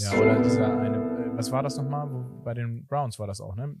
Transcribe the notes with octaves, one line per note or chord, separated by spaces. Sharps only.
C2 B3 A4 C7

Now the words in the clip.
ja oder krass. dieser eine, äh, was war das nochmal? Wo, bei den Browns war das auch, ne?